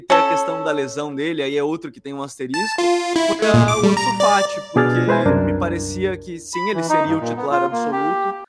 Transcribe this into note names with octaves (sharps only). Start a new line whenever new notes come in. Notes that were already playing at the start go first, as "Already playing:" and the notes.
C#4 A4
A5
F4
E4
A3
A#2
D6
G3
A#5
D5
B2 D4 G#4 D5 F6 A6
G#3 B4 C5 E5 G#5
C2 F#2 D4 A#4
B5
E3
D#4
G2
A#2
B3
F4
A#3
G4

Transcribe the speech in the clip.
ter a questão da lesão dele, aí é outro que tem um asterisco, foi a, o Ansu Fati, porque me parecia que sim, ele seria o titular absoluto